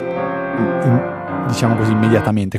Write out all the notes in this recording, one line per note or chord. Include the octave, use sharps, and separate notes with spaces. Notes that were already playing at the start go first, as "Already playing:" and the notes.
Already playing: C#2 C3 F3 G4 C5
C#2 C#5
C3 F3
G1 D5
F#2 D#3
G1
D#3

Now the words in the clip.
in, in, diciamo così immediatamente.